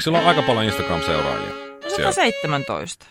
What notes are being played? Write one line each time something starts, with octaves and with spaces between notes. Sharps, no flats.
C4 A4
C#4 G#4
D5
C#5